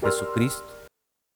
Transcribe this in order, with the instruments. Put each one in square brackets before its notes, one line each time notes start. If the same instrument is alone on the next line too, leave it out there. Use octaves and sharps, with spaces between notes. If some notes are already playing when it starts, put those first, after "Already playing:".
[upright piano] G4 A#4 D5 C6 E6 F6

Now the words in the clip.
Jesucristo,